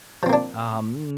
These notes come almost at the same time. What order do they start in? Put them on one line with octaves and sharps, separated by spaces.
F3 C4 A#3 D4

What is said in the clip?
Ja, han